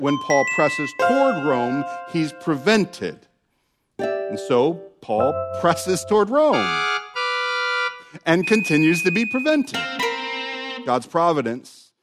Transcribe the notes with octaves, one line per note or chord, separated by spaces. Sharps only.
C6
B6
E7
C5 F5
G4 D5 E5
F#2 C5 E5 E6
G#4 F#5 D6 F6
B4 D6 F6
D#7
C4 F5 A#5
C4 A#4 B5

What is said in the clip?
when Paul presses toward Rome, he's prevented. And so Paul presses toward Rome and continues to be prevented. God's providence